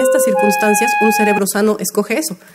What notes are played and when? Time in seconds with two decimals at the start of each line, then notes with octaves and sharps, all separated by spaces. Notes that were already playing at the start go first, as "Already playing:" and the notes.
Already playing: C5
0.35 G#5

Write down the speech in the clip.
estas circunstancias un cerebro sano escoge eso,